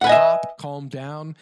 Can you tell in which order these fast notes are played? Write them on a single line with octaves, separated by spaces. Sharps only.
F#5 B4 G#5 D#5 E5